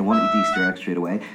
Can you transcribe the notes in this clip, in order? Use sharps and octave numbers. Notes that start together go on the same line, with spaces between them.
E5
F#5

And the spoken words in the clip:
I wanted to eat the Easter egg straight away.